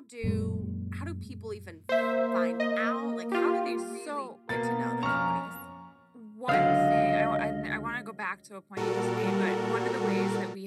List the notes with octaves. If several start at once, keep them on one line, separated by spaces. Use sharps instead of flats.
F#2 A#2 G#3
A#3 C5 E5
D#5
F4 G4
B2 A#3 B3 A#4 A6
F2 C#4 A#5 C#6 F6
C#2 D3 F#3 D#5 F5
A#2 G3 F#4 A4 A#4